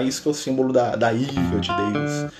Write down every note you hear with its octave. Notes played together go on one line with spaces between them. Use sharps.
F2
F4
D3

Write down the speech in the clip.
Isso que é o símbolo da, da ira de Deus.